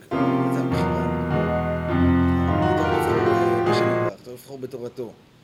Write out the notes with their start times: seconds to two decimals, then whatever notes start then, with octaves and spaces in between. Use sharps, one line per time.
0.11 C3 F3 A#3 C#4 F4 G4
0.71 E2 B2 F#3 A#3
1.30 E2 B2 G#3 F#4
1.88 F2 C3 F3
2.48 G#2 D#3 F#3 F4
2.62 F#4
2.77 F4 G4
2.84 A#4
2.92 G4 A4
3.07 A2 F3 A3 G4
3.16 F#4
3.26 F4 G4
3.59 G4
3.66 A#2 F3 G#3 F#4 G#4